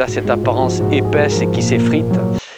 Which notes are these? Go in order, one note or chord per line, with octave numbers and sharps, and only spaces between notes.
G#2 F#4
G#3
F4
G#2
F#4
F3
G#2 F#4
G#3
G#4
G#2
A#4
F3
A#2
A#3
A#2
F#3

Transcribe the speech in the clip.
a cette apparence épaisse et qui s'effrite,